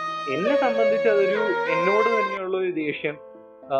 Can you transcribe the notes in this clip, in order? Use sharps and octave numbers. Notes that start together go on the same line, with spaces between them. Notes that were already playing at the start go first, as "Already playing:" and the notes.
Already playing: D#5
C#5
C#5
A#4
C5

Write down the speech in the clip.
എന്നെ സംബന്ധിച്ച് അതൊരു എന്നോട് തന്നെയുള്ള ഒരു ദേഷ്യം.